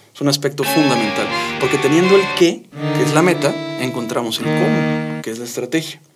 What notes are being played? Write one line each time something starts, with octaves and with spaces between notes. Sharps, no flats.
A3 C#4 A4 G#5
A#3 G4
F4
D4 F#4 G4
C5 C#5
D3 D#3 D#4
E4
D#3 A#3